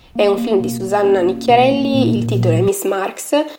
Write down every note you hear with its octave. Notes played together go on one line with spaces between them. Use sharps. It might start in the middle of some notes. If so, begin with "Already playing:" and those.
A#3
A#3
B2
A#3
C#4
A#3
B2
A#3
A#2
A#2
F#3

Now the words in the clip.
È un film di Susanna Nicchiarelli. Il titolo è Miss Marx,